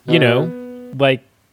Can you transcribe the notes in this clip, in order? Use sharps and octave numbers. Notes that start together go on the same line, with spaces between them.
B2 B3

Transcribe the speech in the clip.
you know, like